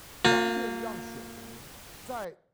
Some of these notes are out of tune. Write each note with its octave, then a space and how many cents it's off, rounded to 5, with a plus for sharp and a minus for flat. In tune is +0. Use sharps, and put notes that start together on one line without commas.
A#3 -25 F4 +35